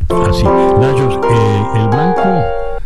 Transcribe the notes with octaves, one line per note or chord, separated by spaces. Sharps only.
F3 A3 D6
G3 C4 G4
A#4 C6
G#4 F#5 G#5
C#5 F5 G5